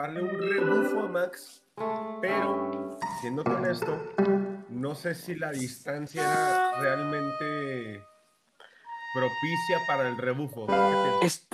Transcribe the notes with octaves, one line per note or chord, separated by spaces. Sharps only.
G3 D#5
G4
E6
C4 D4 B4
G#3 A3
G2 C#4 E5 G5
A#5
A#2
A4
G3
F#4
D#5
A#5
G3 B4 F5 G5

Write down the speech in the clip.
darle un rebufo a Max, pero, siéndote honesto, no sé si la distancia era realmente propicia para el rebufo. ¿Qué piensas?